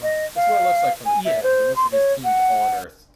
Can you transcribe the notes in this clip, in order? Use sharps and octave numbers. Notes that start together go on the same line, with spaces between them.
D#5
F5
G#5
E5
C5
C6
C#5
F#5